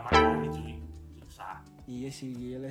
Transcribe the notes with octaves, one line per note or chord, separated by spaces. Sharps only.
D#2 E4 A4 G5 B5